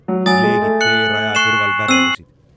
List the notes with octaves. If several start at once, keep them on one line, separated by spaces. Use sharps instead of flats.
F#3
F#3 G#5 D#6 A6
G#3
A3
F#6 C#7 F#7
C#6 F#6 C7 E7
C4 E6 C7 D#7 F#7